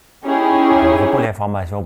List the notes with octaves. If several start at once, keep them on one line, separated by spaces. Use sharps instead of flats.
C#4 D#4 E4 G4 G#4